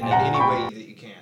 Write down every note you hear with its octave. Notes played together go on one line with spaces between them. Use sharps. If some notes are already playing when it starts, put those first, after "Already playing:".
Already playing: A#2 G5
F#5 A#5
C#6
G5 B5